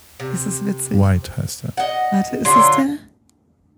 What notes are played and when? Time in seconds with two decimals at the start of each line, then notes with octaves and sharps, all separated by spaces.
0.20 C3
1.77 D#5 F#5
2.45 D3 F#3 F4 C6